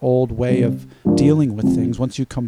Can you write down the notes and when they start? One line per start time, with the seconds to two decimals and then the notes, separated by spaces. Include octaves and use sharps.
0.49 C2 C3 G3 C4
1.05 G2 F3 D4 A#4
1.63 F2 C3 F3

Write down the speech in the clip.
old way of dealing with things once you come